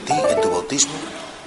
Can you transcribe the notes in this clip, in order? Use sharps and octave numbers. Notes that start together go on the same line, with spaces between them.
F#5
C5
D5
E5
A4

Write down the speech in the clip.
ti en tu bautismo